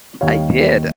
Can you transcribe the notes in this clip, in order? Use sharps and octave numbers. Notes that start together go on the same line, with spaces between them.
D#2 D#3 G3 C#5 F5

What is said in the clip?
I did.